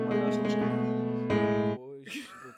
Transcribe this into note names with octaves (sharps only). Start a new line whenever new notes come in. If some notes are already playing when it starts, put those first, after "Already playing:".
Already playing: B2 A3
G#3
A3
G#3
B2 A3
A2 G#3